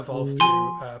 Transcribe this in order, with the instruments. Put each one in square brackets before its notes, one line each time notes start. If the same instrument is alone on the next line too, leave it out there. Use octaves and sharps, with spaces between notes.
[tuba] C#3
[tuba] F3 [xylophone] G#5 C6